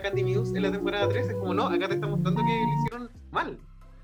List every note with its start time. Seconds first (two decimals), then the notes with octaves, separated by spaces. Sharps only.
0.13 B2 F#4
0.36 F#3
0.58 D4 G#4
0.80 F4
1.02 G#2 B4
1.24 F#3
1.46 D4
1.69 F4
1.91 D3
2.13 F3
2.36 A#3 A#5
2.58 D3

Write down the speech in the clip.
Candy Muse en la temporada 3, es como no, acá te están mostrando que lo hicieron mal.